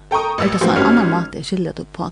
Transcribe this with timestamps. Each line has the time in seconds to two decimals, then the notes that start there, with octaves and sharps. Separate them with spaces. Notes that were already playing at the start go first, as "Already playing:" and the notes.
0.11 A4 G5 A#5 C#6 D#6
0.38 A1 E6
0.61 A2 E3 F3 C4 F#4
0.76 G#1 G3 C4 C#4 F#4 F6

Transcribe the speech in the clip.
er det så en annan måte jeg skiljer det på.